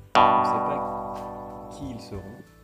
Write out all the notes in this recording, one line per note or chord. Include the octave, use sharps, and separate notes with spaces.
G2 B2